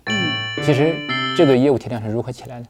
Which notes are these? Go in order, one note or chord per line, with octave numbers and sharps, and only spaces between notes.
A2 A6 D7 F#7
D3
C3 E6 A6 C7 G7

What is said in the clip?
嗯，其实这个业务体量是如何起来的？